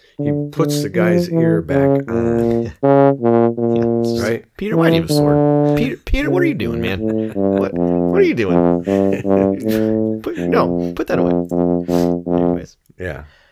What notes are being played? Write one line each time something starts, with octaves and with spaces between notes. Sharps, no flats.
D3
D3
F3
E3
C#3
A#2
C#3
A#2
A#2
E3
D3
C#3
A#2
A2
G2
F2
F2
G2
G2
A2
F2
F2
F2
F2
F2